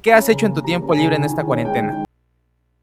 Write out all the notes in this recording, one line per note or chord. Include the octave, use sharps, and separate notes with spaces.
A#5
C#4 B5
C#3
A#3
G3 A#5
C#4
G#5
C#3
D#3
D#3
C#4
G#3 G5
D#3